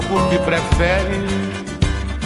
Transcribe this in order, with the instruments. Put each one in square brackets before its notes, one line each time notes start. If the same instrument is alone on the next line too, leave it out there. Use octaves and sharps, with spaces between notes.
[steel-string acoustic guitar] F#2 E5 A#5 [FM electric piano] C#5 C6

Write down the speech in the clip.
porque prefere.